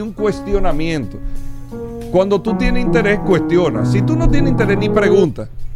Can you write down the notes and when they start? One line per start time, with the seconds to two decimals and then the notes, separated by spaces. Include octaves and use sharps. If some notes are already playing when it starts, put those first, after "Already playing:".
0.18 C#4
1.72 A#3
2.47 F#3
2.86 E3
3.24 D#3
3.50 C#3
3.75 B2
4.01 C#3
4.20 D#3
4.38 E3
4.58 F#3
4.77 G#3
4.87 A#3
4.97 G#3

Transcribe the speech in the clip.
un cuestionamiento. Cuando tú tienes interés, cuestiona. Si tú no tienes interés, ni pregunta,